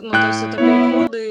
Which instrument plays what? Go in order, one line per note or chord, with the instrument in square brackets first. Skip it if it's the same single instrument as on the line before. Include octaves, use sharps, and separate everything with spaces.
[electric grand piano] A2 G5 F#6
[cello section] B3 E4 [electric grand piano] C#5